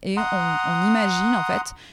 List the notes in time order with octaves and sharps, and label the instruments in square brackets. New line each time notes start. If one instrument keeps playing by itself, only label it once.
[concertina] F#5 A#5 C6 D#6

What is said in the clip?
Et on, on imagine en fait